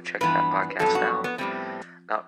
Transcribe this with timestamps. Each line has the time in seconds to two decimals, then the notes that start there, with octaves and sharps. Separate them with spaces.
0.21 G2 E3 B3 B4
0.79 G2 F#3 B3 A4
0.95 F#4
1.24 B3
1.38 A2 G3 B3 C4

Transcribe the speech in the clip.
check that podcast out. Not